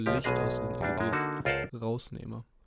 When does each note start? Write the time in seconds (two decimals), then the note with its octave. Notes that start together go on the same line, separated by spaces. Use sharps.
0.06 C#2 F3 G4
0.24 B1 B2 G#3 G#4 D#5
0.81 E2 G3 D4
0.97 F#2 G#3
1.13 D3 A#3 D#4 F#4 A5
1.45 C#2 F4 A#4 C5 F#5 A5